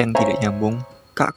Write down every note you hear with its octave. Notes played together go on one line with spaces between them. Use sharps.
C5 C#5 E5 G#5 A#5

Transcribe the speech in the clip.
yang tidak nyambung. Kak,